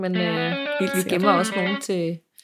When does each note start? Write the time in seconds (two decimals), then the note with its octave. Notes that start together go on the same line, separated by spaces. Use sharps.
0.15 A3
0.37 B3
0.51 C#4
0.65 D4
0.79 C#4
1.23 C#4
1.38 A3
1.52 G3
1.66 C#4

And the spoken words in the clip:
Men øh, helt vi sikkert. gemmer også nogen til